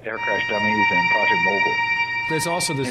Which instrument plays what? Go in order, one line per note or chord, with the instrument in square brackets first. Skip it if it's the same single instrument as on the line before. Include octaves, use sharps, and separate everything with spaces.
[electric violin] A#5 D7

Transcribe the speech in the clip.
air crash dummies and Project Mogul. There's also this